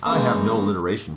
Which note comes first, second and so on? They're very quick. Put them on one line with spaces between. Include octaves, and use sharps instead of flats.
A#3 C#4 G#3 E3 D#4